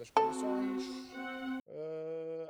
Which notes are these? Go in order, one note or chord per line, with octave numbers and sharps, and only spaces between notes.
C4 F#4 A4
C4 F#5